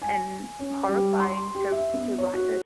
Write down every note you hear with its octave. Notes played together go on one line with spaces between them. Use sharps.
G#5
C#4
G3
C6
G4
E5
B3
C#5
F#4